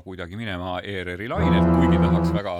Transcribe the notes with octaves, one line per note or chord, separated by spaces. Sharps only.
E2 E3 F3